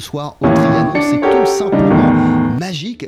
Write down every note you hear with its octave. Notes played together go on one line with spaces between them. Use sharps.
A1 D#2 C#4 E4
D4 C#7
C#4 F#4 G4 A4 A#4 C#5
G4
C#3 G3 D4 D#4
E2 A2 D#3